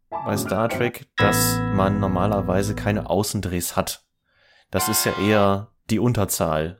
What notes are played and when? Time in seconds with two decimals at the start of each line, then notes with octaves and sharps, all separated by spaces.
0.12 E5 G#5 A5 B5 D6
0.32 G1 F2 A2 C#3 F#3
0.45 F6 F#6 D7
0.69 G#1 F#3 C5 E5 G5 C#7
1.18 A1 B3 B5 E6 G#6 A#6
4.78 F4 D5 F#5 G5 A5 C6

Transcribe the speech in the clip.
bei Star Trek, dass man normalerweise keine Außendrehs hat. Das ist ja eher die Unterzahl.